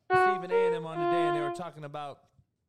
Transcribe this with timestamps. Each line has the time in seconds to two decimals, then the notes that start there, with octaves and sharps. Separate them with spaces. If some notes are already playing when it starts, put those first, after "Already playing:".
0.10 F#4
0.51 A#4
0.93 F4